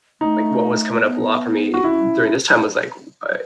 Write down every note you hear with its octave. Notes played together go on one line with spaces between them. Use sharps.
A3 D#4
B3
F#4
C#4 E4